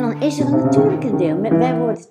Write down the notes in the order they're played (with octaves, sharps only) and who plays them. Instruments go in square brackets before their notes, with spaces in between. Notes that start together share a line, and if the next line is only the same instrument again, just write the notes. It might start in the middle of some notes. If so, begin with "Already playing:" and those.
Already playing: [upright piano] D3
B2
C3
C#3
D#3
D#3
E3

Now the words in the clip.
dan is er natuurlijk een deel. Wij worden